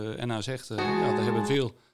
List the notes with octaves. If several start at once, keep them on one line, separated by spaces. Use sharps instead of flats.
G#3 F#4 G#4 C#5 A5